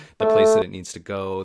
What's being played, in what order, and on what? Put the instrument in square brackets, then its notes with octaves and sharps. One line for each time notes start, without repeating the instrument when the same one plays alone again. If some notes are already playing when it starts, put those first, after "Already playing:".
[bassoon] A3